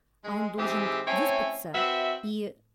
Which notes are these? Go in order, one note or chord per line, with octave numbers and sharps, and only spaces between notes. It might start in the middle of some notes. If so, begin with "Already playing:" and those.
G#3
G#2 E3 C4 G4 G#4 E5
A3 C4 C#4 E4 C#5 G#5
C4 F#4 B4 E5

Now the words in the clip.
А он должен выспаться и